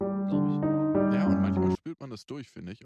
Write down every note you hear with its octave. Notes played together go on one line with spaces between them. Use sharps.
G3
D3
D#4
G3
F#2
F#3